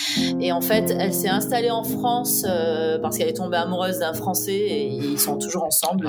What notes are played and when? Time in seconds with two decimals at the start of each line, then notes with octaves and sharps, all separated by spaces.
0.16 C3 F3 C4
0.72 C3 F3 C4
1.29 C3 D#3 G#3
1.85 C3 D#3 G#3
2.43 A#2 G#3 F4 G#4
3.00 A#2 G#3 F4 G#4
3.56 A#2 A#3 D#4 G#4
4.13 A#2 A#3 D#4 G#4
4.69 G#3 F4 G#4
5.27 G#3 F4 G#4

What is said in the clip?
et en fait, elle s'est installée en France euh, parce qu'elle est tombée amoureuse d'un Français et, ils sont toujours ensemble.